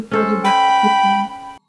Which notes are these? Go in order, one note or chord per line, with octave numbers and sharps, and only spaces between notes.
C#4 A4 C5
G5 B5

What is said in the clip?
pode dar, o que tem.